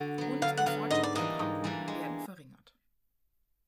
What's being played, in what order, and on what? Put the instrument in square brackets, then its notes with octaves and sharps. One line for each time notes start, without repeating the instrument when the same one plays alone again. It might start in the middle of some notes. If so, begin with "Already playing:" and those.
Already playing: [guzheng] D3 F#4
F#3 B3
[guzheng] D3 [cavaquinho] F5
[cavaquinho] F#5
[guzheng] F#3 B3 [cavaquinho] F5
[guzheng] G#2 [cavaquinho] D#5
[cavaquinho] D5
[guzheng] E3 G3 A#3 D4 [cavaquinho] D#5
[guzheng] G#2
E3 G3 A#3 D4
G#3